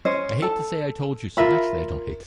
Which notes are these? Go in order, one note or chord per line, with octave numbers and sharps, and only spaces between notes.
C#4 C5 D#5
A4 A5
F4 A#4 E5 B5